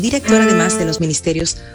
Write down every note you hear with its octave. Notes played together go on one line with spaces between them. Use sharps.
A3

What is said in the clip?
directora además de los ministerios